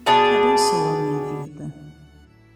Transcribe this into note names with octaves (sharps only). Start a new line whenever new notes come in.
B2 D4 G#4